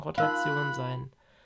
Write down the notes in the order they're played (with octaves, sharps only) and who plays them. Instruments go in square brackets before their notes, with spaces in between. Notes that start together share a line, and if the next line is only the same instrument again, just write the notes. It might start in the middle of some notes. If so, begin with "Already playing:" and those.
[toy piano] D#4 A#4 F5 [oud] F4 [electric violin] B5 [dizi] F#6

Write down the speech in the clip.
Rotation sein.